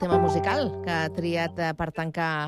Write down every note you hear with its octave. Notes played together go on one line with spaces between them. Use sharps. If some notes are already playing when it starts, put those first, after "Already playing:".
F#2 G4 E5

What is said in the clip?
tema musical que ha triat eh, per tancar